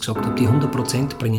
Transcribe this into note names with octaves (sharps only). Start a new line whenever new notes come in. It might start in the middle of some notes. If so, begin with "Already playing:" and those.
C#2 B2 G#3 A4
A4